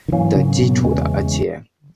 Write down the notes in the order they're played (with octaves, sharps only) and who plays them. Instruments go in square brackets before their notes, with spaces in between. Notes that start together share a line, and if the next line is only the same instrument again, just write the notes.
[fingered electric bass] D#3
[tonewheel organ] G#2 F#3 A#3 C#4 [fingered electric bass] E3
[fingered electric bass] C#3
B2
[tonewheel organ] E2 C#3 E3 G#3 C#4